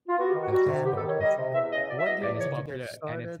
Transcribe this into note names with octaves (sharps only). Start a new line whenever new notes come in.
F4
B3 F#4
G4
D#3
F#4
G3 F#4
C3
B3 G4
A4
D#3
C#5
G3 D#5
C3
E2 E5
C#3 D#5
F#3 D5
E5
E2 D#5
E2 D5
C#3 C#5